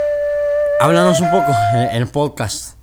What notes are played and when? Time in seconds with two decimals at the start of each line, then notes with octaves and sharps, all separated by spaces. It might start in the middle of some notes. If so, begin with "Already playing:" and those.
Already playing: D5
1.00 D#5
1.11 E5
1.21 F5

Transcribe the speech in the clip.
Háblanos un poco, el podcast.